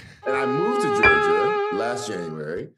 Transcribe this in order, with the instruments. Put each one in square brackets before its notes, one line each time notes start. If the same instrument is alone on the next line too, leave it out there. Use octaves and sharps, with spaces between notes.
[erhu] G#4
[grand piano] E6 G#6 D7